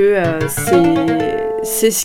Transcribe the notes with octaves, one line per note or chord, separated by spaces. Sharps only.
C#3
C#3
D3
A#3
C#4
D4
C#4
A#3
A3